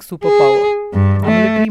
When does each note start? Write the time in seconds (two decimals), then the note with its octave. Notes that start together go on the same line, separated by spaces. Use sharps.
0.24 G#4
0.94 G2
1.26 A3